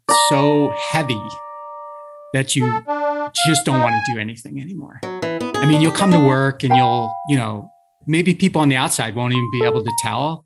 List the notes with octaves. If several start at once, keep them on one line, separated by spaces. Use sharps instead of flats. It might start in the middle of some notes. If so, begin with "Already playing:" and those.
D5 A#5
A4
D4
F5
D#4
G#5
F#3
E3
B3
G#4
D4
G4
D#5
D4
F5 G5 A#5 B5
C6
A4
A#5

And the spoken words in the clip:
so heavy that you just don't want to do anything anymore. I mean, you'll come to work and you'll, you know, maybe people on the outside won't even be able to tell,